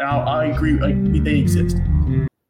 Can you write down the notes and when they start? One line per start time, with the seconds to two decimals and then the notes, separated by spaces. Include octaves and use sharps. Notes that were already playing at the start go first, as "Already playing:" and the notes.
0.11 B2
0.55 C2
0.84 G3
1.06 D2
1.32 F#2
1.45 F3
1.60 F1
1.85 D2
2.07 C3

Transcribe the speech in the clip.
And I, I agree, like they exist.